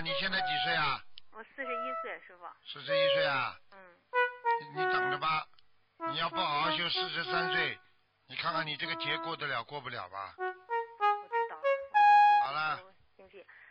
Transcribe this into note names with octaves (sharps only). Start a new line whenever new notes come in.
C#5
F#5
E5
C#5
B4
A#4
F#4
E4
E4
D#4
F#4
F#4
D#4
E4
F#4
A#4
G#4
A#4
C#5
G#5